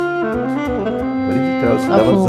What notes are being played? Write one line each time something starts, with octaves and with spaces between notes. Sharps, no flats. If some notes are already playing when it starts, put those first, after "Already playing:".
Already playing: F4
A3
B3
C4
D4
B3
G3
A3
B3
C4
F4
E4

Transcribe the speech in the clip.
Парите трябва да се А в дават за...